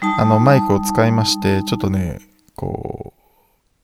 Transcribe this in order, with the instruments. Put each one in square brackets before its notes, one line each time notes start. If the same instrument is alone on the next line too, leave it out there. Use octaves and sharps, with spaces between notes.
[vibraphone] G3 D#4 A5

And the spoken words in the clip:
あのマイクを使いまして、ちょっとね、こ